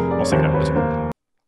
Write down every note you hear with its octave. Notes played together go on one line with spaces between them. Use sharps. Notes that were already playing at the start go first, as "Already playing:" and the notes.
Already playing: F1 C3 G#4 A#4
D5
C#5
D#2 A#4 C5
B4 C#5
A#3 A#4 C5